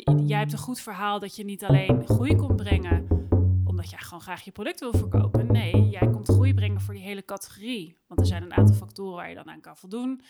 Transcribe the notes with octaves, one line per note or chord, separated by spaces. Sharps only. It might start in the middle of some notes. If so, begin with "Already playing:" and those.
D3
C#3
B2
A2
G2
F#2
F2
F2
F2
F#2
F#2
G#2
A#2
G#2
A2
G#2
A#2
G2
F#2
G#2